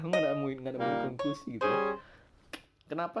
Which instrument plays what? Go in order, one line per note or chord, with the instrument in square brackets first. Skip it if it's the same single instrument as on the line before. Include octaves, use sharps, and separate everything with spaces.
[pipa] D#5
[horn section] A#2 G3 A#3 D#4
[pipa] C#5
[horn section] G3 C#4 G#4 [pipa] C5